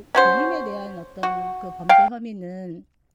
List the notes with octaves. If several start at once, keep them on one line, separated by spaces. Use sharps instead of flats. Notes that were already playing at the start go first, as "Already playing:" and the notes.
C#4 F#4 C5
F#4
F5 G5